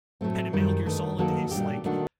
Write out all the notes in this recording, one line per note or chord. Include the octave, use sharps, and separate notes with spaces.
A2 F#3 A3 C4
F#2 D#3 G3
G2 D#3 A3
D#3 F#3 A#3 F#4 A4
A#2 G3 D4 G4
D#3 A3 D4 F#4